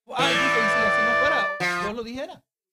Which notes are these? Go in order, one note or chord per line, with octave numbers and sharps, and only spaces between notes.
A2 E3
D5
F3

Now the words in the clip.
Ay, dice, y si así no fuera, yo lo dijera.